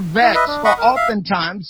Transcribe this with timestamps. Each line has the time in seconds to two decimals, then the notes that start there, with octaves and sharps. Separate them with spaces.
0.22 E4
0.35 B4 D#5 E5
0.48 D4
0.65 D#5 F#5 B5 C#6
0.78 A#4
0.96 E5 F5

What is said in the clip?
vexed, for oftentimes